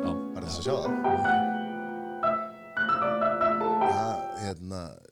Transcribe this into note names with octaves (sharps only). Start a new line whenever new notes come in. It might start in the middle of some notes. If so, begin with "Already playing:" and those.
Already playing: B3 C#4 C#5
G4
B3 B4
G4 G5
F#5 F#6
E5 E6
F#6
E6
D5 D6
E5 E6
E5 E6
A4 A5
G4 G5